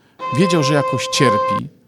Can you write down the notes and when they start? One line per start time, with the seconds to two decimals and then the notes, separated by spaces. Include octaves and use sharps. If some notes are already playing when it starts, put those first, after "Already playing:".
0.20 C5
1.14 C5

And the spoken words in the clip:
wiedział, że jakoś cierpi,